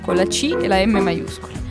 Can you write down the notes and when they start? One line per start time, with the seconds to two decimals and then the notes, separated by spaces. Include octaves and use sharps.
0.10 C#4 F4 A4
0.51 C4 F4 A4 B4
0.94 B3 E4 G4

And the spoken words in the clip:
con la C e la M maiuscola.